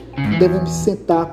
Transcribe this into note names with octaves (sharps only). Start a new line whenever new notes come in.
C#3
G#2
E3
E2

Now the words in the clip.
Devemos sentar